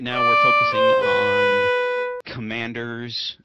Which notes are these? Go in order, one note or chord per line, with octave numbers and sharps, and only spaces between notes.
D5
C5
B4